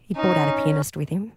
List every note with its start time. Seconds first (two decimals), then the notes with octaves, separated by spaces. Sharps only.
0.16 C#4 D#4